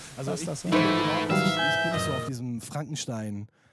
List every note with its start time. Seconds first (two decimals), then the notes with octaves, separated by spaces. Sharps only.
0.72 G#2 E3 A3 D#4 E4 B4 C5
1.30 D#3 F#3 G3 E5 F5
1.59 G#5 G6
1.94 F#2 A#2 D#5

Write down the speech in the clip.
Also ich, ich bin überhaupt, also ich, ich bin nicht so auf diesem Frankenstein